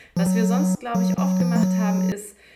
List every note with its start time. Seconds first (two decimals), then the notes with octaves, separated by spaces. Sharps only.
0.17 F3
0.26 F#3
0.95 F#3
1.18 F#3
1.40 F3
1.56 A3
1.63 F#3